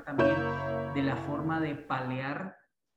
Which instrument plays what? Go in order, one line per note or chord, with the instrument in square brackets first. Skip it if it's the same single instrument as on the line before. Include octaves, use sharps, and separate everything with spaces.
[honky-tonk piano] F#1 A#3 E4 C#5 G6 E7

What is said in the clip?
también de la forma de palear